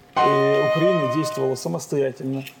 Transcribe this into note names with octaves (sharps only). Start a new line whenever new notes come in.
D#5 F#5 C6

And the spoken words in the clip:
и Украина действовала самостоятельно